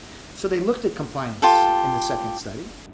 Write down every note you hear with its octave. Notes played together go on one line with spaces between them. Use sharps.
F4 G4 A4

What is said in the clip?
So they looked at compliance in the second study,